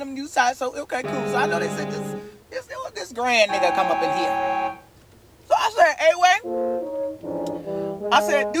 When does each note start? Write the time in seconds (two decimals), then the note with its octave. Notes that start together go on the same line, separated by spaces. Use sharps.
1.04 D3 G3 G#3 C4 G#4 E5
3.49 A2 F#3 C#5 G5 G#5
6.44 A#3 F4 A4 C5
6.81 D#4 C#5
7.21 F2 G#2 E3 C#4 D4
7.63 E3 G3
8.01 G#3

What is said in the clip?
them new tires. So okay, cool. So I know they said this, this, this grand nigga come up in here. So I said, hey, wait. I said, do